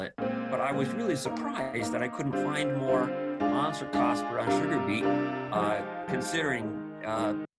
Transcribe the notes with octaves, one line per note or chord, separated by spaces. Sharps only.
A#2 G#3 C4
A#2 G#3 C4
A#3 D#4 A#4
A#3 D#4 A#4
D3 G3 C4 F4 C5
D3 G3 C4 F4 C5
G#3 D4 F4 G#4
G#3 D4 F4 G#4
C3 G3 D4 F4 A#4
C3 G3 D4 F4 A#4
F3 G#3 D#4 G4
F3 G#3 D#4 G4
D#3 G#3 D#4
D#3 G#3 D#4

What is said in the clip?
it, but I was really surprised that I couldn't find more on Cercospora on sugar beet, uh, considering uh,